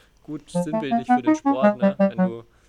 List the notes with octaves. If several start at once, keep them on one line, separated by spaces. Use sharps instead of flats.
F3
A3
A#3
B3
D#4
C#4
G#3
G3
G3
F#3